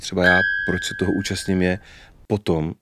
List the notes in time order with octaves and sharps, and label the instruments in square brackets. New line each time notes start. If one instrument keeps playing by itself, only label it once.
[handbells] G6 G#6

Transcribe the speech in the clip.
třeba já, proč se toho účastním, je potom